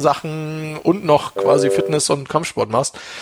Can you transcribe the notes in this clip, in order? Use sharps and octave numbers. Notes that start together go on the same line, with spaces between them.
G2